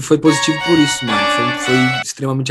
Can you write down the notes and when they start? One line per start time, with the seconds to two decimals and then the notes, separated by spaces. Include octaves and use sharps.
0.25 C#5 A#5
0.60 F#5 A#5
1.06 C#4 D4
1.62 E5 F#5